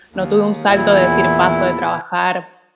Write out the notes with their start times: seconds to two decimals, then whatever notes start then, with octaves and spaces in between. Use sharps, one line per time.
0.11 D#2
0.67 E2 A#2 E4